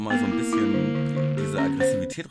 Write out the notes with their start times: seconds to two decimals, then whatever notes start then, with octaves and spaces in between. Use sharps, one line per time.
0.10 A#3 B3
0.31 E4
0.53 E4
0.74 D3
0.95 D3
1.16 D3
1.37 A3 G4
1.58 C#4
1.69 B3
1.80 C5